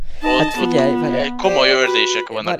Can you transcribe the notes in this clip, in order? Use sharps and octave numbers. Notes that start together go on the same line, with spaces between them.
D#4 D#5 A5
B3 F4
G4 C5 D5
F#4 B4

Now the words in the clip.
Ott, Hát figyelj, várj, komoly őrzések vannak.